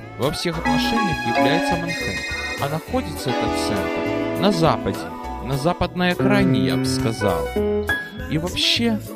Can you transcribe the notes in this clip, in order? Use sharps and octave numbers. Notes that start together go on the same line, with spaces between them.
B3 G#5
C#6
C#4 C#5 F5
A#6 C7 D#7
B3 D4 E4 G#4
C3
B4
G#3
G#6